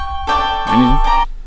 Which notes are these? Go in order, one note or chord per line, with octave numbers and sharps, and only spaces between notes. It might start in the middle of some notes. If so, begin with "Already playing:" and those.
Already playing: G5 C#6
A4 D5 G5 C#6
A4 D5 G5 C#6
D5 G5 A#5 D6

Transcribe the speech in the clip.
یعنی